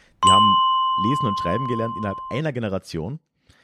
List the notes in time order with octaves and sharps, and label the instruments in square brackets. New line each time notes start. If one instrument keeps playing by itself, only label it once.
[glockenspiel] C6 F#7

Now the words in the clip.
Die haben lesen und schreiben gelernt innerhalb einer Generation,